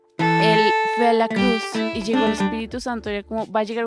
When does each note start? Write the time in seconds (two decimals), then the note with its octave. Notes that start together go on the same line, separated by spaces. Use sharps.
0.19 E3 A4
1.30 A3
1.36 G3 G4
1.74 A3 E4
2.13 C4 D4
2.27 A3
2.40 G3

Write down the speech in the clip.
él fue a la cruz y llegó el Espíritu Santo, era como va a llegar